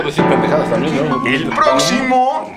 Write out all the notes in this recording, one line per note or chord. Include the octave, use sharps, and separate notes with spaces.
F2 A2 D3 E3 F#3 G3
C6 C#6
C5 E5 D6